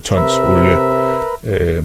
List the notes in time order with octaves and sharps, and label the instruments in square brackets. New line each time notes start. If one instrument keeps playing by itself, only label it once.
[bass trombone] C3 [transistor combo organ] A#4 B4 [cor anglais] E5